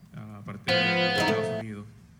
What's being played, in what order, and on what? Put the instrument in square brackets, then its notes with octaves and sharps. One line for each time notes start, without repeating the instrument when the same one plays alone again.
[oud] F3 [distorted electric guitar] B3
[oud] C#3 E3 D#4
A3